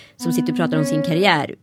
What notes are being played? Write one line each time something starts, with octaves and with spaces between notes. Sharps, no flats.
B3
C#4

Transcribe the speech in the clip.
som sitter och pratar om sin karriär.